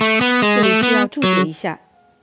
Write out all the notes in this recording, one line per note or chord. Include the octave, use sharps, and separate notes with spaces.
A3
B3
G#3
A3
B3
F#3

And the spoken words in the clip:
这里需要注解一下。